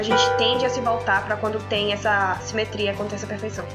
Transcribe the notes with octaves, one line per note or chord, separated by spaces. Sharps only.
G4 A#4 B4 B5